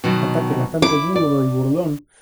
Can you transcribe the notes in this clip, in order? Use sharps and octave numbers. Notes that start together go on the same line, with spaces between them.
B2 D#3 F#3
E4 D6
D5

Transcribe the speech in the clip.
ataque bastante burdo y burlón